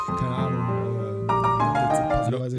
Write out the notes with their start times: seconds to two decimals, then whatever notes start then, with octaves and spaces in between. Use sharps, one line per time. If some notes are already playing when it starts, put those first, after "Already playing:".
Already playing: C6 D#6
0.08 F2
0.38 F2
0.68 G3
0.99 G3
1.28 G3 A#5 D6
1.44 A#5 D6
1.60 D2 G#5 C6
1.75 F5 G#5
1.90 D#3 D#5 G5
2.10 D5 F5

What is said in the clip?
keine Ahnung, äh, ich habe jetzt passenderweise.